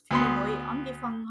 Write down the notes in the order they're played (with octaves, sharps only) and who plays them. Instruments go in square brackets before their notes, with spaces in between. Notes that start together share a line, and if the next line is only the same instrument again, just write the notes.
[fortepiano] D2 B3 C6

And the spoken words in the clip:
viele neu angefangen